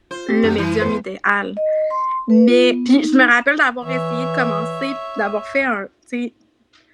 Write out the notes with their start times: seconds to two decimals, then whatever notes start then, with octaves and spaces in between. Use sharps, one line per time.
0.11 F4 C5
0.28 C4 G4
0.44 F#2 D3
0.58 E3 E4 G6
0.80 E2 B4 C6 C7
1.57 D#5
1.91 C6
2.30 B4
2.48 F4
2.64 B3
2.95 D#4
3.84 E3 C#5 E5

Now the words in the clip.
le médium idéal. Mais, puis je me rappelle d'avoir essayé de commencer, d'avoir fait un, tu sais,